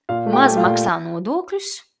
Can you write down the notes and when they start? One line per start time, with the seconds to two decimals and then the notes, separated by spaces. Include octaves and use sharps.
0.09 A#2 F4 F5
0.26 A3
0.33 G4 G5
0.46 A3
0.57 F4 F5
0.64 A#2